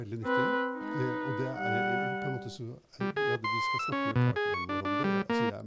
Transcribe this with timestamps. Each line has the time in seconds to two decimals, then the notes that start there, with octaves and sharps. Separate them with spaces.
0.24 C4 B4
0.77 D#4 B4
1.56 G3 F#5
3.01 G3
3.16 G#4
3.44 C6
3.79 E6
3.92 C#4
4.16 B2
4.36 G#4
4.54 C#6
4.69 D4
4.85 D4
5.04 G3
5.30 A#3